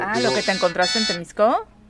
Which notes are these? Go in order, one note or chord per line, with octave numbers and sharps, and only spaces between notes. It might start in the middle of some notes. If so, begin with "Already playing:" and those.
A3 B3
D#4 B4 E5 F#5 A5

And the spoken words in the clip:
Ah, lo que te encontraste en Temisco.